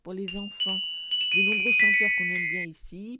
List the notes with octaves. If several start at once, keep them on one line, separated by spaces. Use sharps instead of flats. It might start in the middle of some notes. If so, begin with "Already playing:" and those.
F7
F#7
F7
F#7
E7
D#7
D7
D#7
B6
C#7
C7